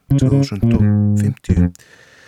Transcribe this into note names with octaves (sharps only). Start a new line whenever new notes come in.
C#3
C3
C#3
A#2
F#2
G#2
F#2
F2